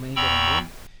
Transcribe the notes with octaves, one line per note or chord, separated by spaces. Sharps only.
E2 G5 A#5 B5 C#6 E6